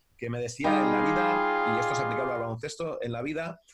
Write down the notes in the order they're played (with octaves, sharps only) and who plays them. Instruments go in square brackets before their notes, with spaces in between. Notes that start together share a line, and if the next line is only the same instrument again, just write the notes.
[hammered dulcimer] G3 [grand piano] D#4 F5 [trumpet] F4 [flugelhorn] G#4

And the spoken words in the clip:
que me decía en la vida, y esto es aplicable al baloncesto, en la vida